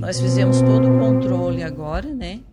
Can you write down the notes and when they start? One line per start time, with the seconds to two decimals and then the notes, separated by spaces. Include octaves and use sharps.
0.14 B2 C4